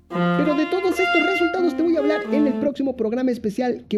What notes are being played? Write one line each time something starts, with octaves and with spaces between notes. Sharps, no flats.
F3
F4
F5
C4
G#4
A3